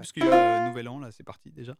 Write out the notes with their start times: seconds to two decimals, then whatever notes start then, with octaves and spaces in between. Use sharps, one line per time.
0.21 E4
0.26 C4
0.32 F4